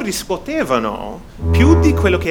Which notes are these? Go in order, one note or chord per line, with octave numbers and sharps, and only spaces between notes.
E2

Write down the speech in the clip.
riscuotevano più di quello che